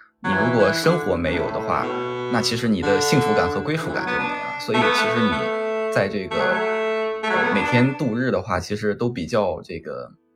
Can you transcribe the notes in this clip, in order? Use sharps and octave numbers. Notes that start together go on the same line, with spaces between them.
F#3
E3
E3
D3
F#2
A2
A2
A2
A2
B2
D3
E3
D3
E3
F#3
B3
D4
A3
B3
A3
B3
A3
A3
F#3
A3
A3
F#3
A3
B3
D4
D4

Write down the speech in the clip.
你如果生活没有的话，那其实你的幸福感和归属感就没了。所以，其实你在这个呃每天度日的话，其实都比较这个